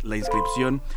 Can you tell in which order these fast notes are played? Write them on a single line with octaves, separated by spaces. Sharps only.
C5 F5 A4 B5 C6